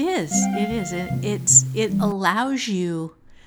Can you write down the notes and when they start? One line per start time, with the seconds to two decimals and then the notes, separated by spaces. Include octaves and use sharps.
0.31 G3 C4 F5
0.42 G5
0.53 F5
0.70 D2
1.10 C3 F3 A#3
1.49 C3
1.89 E3 G3 D4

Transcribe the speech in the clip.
is. It is. And it's it allows you